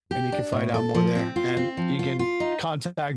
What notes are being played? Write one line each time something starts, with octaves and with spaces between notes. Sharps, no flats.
G4
D4
A2
A4
F3
C4
F4
C4
F3
F4
F4
D#4